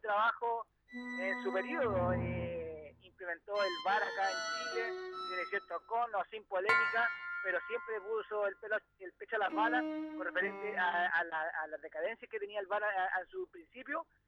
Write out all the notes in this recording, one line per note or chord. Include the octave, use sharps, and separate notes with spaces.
B3 B6
E2 A#2
C6
A#4 A5
E5 F#6
F#4
E6
C6 F6 A6 B6 C#7
D#4
G3